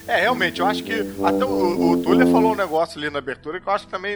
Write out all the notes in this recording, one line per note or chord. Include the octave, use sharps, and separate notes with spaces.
E2
F2
G2
G2
G2
F2
F2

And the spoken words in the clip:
É, realmente, eu acho que. Até o, o Tuller falou um negócio ali na abertura que eu acho que também